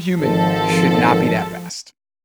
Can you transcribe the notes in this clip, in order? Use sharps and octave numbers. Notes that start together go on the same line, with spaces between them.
G#1 F3 A4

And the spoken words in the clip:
human should not be that fast.